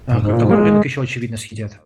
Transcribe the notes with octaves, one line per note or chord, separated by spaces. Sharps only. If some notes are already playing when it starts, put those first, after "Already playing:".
G#2
G#2
A#2
G#2
A#3
G#3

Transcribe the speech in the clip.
Какой рынок еще очевидно съедят?